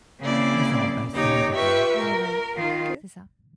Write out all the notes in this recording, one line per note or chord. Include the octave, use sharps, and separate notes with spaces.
C#3 A#3 C4 E4 D5 D6
D#2 C#3 D#4 G4 C#5 D6
F4 G4 B4 E5 G5 C#6
A#4
D#3 F4